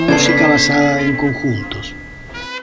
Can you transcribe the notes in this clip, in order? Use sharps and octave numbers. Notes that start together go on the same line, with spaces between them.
C#3 B3 D4 A4 D5 A5 G#6 C7
B6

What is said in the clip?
música basada en conjuntos.